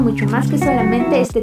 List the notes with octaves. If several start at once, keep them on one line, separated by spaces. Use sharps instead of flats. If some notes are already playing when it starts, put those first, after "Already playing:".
Already playing: C#3
C#2
F#2 F#4
F#4
F#3 E4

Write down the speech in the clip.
mucho más que solamente este